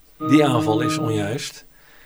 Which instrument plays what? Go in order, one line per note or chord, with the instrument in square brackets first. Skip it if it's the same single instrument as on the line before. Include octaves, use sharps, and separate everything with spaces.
[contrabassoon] D#3 [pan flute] D#6